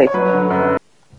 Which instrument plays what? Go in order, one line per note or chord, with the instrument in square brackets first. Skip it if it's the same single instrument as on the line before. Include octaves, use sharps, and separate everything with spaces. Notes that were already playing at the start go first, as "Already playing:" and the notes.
[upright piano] C#5
F#3 B4
D3
F#2 B4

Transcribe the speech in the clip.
esto.